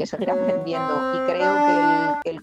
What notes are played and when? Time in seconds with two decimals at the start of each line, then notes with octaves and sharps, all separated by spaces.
0.25 F#3
0.72 C4
1.39 D4